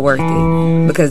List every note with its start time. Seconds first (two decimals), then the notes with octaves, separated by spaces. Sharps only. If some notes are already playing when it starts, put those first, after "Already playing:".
0.19 E3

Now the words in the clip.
worth it. Because